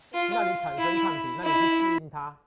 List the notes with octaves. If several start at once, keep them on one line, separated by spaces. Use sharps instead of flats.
F4
E4
E4